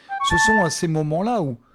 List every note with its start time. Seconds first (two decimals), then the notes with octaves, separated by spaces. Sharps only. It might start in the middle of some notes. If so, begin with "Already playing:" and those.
0.10 G5
0.20 C#6
0.30 A5